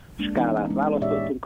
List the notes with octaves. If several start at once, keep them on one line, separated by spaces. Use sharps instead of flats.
G#3 A#3 D4
E3 B3 C#4 D#4
B3
G#3 C#4
A#2 G4 C#5 D5 E5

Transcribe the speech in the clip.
skálát választottunk,